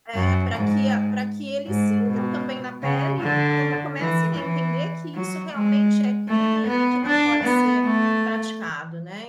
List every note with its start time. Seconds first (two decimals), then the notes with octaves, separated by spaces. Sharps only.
0.15 F#2
0.53 G#2
1.67 G#2
2.07 B2
2.83 C#3
3.21 D3
3.99 E3
4.37 E3
5.14 F#3
5.53 G#3
6.29 A3
6.67 B3
7.06 D4
7.44 B3
7.83 A3